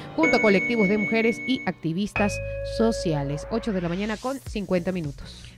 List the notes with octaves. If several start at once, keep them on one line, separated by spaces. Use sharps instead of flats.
A#3 D4 B4 C#7
G#1 C#5 D#7